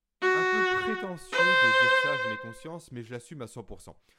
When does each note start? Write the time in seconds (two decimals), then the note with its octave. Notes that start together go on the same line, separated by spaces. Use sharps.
0.22 F#4
1.32 C5